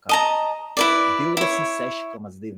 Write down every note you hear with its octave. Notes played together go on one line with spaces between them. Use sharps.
D#5 A5 A#5
E4 B4 D5
E4 C#5